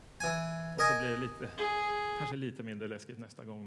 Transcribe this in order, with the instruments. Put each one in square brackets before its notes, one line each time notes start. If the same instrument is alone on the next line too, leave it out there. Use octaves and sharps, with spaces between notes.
[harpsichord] E3 G#5
A#4 D#5 G#5
[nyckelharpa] G#4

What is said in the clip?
Och så blir det lite, kanske lite mindre läskigt nästa gång.